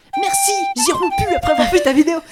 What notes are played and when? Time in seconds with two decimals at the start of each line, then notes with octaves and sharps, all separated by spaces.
0.13 G5
0.78 A5
0.86 D6
0.94 C6
1.03 A5
1.11 G5
1.27 F5
1.42 F5
1.76 D5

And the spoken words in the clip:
Merci, j'ai rompu après avoir vu ta vidéo.